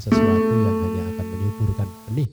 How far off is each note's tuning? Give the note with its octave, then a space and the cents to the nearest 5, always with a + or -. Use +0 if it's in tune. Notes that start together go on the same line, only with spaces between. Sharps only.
A3 +10